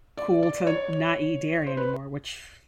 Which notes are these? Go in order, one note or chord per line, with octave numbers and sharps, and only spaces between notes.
D5
D5
C#5
C5
B4